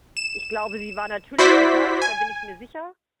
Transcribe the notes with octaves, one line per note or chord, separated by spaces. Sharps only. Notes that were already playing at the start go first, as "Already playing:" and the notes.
E7
E4 F#4 C5 D5 B6
G#5